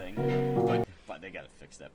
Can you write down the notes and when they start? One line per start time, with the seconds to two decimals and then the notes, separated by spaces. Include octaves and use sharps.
0.17 C#3 F#3 B3 A#4
0.56 A#2 F#3 A#3